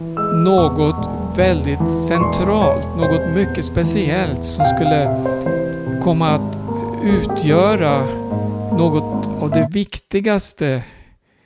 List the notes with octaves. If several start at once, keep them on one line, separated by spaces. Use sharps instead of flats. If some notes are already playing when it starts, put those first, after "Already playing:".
Already playing: E3
G#3 E6
E2 C#6
E1
E2
E3
C#6
E1 C6
E1 C#5
C3 C5
E2
E3
E2
F5
C3 G5
F5
C3 E5
C5
E3 C5
C3
G#1
A#3
G#1 G#4
G4
G#1 G#4
A#4
A#3 C5
G#2
A#3
G#1
A#2 E5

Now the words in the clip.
något väldigt centralt, något mycket speciellt som skulle komma att utgöra något av det viktigaste